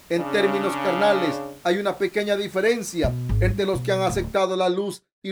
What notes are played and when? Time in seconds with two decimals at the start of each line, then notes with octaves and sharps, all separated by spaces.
0.17 C#3 D4
3.04 B2
3.29 G#1
3.49 G3
3.74 B2
4.10 D1